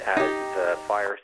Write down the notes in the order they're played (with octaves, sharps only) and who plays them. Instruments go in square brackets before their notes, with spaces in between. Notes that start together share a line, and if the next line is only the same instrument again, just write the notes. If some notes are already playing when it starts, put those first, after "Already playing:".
[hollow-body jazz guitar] D#4 G4